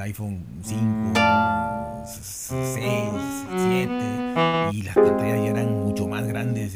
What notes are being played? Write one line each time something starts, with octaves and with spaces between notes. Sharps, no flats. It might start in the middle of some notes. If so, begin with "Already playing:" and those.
A2
D5 F5 A5
C3
G#3
C#4
F#3
B3
E3
G#3 C4 F4 G4 G#4